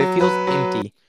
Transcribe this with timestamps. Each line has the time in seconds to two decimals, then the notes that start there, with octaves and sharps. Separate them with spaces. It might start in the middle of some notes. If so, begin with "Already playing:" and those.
Already playing: F#3
0.21 B4
0.47 F#3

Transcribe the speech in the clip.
it feels empty.